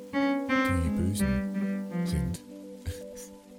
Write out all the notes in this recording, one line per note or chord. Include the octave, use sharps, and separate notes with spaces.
C#4
C4
G#3
G3
G3
F3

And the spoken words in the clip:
die Bösen sind.